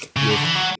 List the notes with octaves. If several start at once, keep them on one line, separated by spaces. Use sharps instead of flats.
C#3
D3
E3
F#3